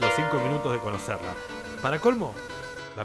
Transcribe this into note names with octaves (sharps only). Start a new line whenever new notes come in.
A#4 B4 D5 F5 C6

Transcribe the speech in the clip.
los cinco minutos de conocerla. Para colmo, la